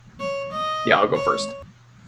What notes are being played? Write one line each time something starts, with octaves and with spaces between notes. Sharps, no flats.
C#5
D#5
C#5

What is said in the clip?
Yeah, I'll go first.